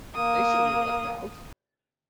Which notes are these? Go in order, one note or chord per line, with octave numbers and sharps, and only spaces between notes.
A#3 D#6